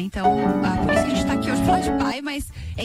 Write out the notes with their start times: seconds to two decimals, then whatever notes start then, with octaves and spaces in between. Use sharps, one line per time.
0.24 C#3 F#5
0.43 G3 B3 D4
0.60 A2
0.78 E3 G3 D4
0.89 D5
0.96 B2 E5
1.14 G3 C#4
1.32 A2
1.50 F#3 C#4
1.68 D3 F#5
1.86 A3 C#4